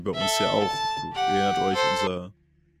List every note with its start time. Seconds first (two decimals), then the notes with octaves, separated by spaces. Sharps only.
0.14 A4 E5
0.63 A5
1.14 G4 F#5
1.73 A4 C5